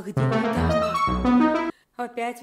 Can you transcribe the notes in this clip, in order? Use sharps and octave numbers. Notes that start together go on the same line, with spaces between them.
C3
A3
A#3
E2
D#5
E6
C#6
B1
B3
D#4
E4